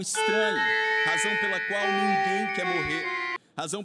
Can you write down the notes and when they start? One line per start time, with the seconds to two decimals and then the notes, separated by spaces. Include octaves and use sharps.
0.15 A4 F#6
0.29 G#6
0.42 A6
0.56 A4 A#6
0.65 C7
0.70 B6
0.84 C#7
0.97 D7
1.18 D#7
1.80 G4
2.22 D7
2.36 D7
2.49 C#7
2.62 F#4 C7
2.76 C7
2.90 B6
3.04 F4 C7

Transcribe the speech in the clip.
estranho, razão pela qual ninguém quer morrer razão